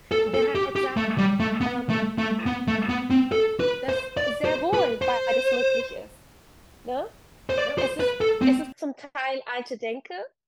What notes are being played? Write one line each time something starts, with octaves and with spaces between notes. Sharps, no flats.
A4
A4
G4
G4
A3
G3
A3
B3
A3
A3
B3
A3
B3
C4
A4
B4
C5
D5
C5
B4
C5
C5
D5
C5
B4
A4
C4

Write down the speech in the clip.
mhm. der halt sagt, ähm, dass sehr wohl beides möglich ist. Ne? Ja. Es ist, es ist zum Teil alte Denke,